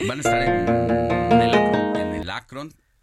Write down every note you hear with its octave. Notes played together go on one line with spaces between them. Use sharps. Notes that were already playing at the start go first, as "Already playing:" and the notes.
A#2 F5
F3
A#2
A#2
F3
A#3
G#3 D#5
D#4
D#4